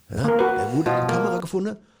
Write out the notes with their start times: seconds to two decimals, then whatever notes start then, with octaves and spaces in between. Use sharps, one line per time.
0.24 A#3 A#4
0.39 F#4 B4
0.86 B2 F3
1.09 A#3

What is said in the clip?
Ja. Da wurde eine Kamera gefunden.